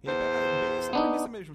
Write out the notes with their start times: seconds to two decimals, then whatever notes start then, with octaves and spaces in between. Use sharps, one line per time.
0.07 E2 C5
0.93 B3 D4 D#4